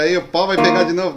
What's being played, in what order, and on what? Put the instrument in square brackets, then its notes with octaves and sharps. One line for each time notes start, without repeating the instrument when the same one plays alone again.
[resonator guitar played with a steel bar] D#3 E3 F4 [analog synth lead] A#3